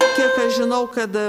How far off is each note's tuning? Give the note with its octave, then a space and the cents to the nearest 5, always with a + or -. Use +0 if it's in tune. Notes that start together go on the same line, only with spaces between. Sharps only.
C5 +0